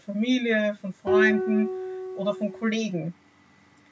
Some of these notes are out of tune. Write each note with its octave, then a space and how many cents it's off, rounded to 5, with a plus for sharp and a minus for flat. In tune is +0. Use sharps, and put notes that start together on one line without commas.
F#4 +15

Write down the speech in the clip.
Familie, von Freunden oder von Kollegen.